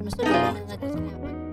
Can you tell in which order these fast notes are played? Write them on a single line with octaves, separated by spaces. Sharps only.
A4 D#4 D4 G#4 F4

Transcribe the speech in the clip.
Maksudnya dosennya ngejelasin apa